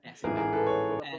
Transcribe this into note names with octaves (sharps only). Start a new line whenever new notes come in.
A1 G#2 E3 G#4 A#4
G#4 A#4
A4 B4
B4 C#5